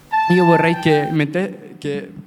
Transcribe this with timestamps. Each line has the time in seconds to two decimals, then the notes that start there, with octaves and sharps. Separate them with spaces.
0.12 A5
0.73 G5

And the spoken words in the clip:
io vorrei che, mette, che